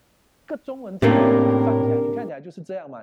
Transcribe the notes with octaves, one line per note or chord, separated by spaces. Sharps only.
A2 C3 A3 A#3 C#4 D4 G4 A#4